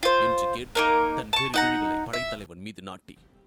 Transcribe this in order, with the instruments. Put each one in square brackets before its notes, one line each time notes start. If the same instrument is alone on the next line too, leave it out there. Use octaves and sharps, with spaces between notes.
[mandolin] F4 C5
A#3 D#4 A#4
A5 C#6
D#4 F#5 A#5
E5